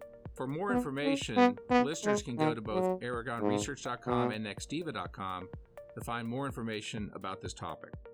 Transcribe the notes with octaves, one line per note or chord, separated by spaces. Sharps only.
B3
C#4
B3
B3
G#3
D#3
F#3
G#2
B2